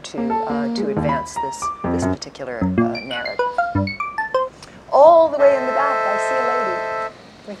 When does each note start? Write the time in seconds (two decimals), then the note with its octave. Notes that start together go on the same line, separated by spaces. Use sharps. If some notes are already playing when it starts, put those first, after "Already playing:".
0.18 A#3
0.30 A4
0.50 A#3
0.78 G#3
0.97 D#2
1.09 B5
1.36 A#5
1.62 D6
1.84 F2
2.02 F#2
2.62 F#2
2.78 A#2
2.95 D7
3.11 F#6
3.25 C7
3.39 B4
3.58 F5
3.75 G2
3.87 C#7
4.00 D6
4.18 A5
4.34 C5
5.39 A4 C5 D#5 E5